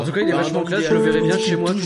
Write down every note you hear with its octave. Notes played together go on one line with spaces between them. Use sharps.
E4
A3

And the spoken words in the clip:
En tout cas, il est vachement classe, je le me bien chez moi tout le